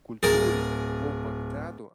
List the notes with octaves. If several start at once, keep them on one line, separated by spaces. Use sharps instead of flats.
D1 G#4 A#4 A6